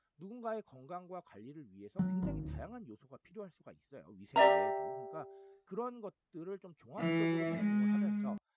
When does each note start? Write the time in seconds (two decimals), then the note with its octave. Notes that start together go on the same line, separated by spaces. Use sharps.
1.99 F#3
2.22 G#1
2.43 D1
4.36 G4 D5 E5 A#5
6.99 E3
7.55 G#3